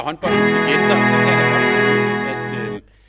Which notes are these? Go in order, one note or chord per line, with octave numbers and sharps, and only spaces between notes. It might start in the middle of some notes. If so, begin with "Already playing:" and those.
B2 E3 G#3 F#4 G#4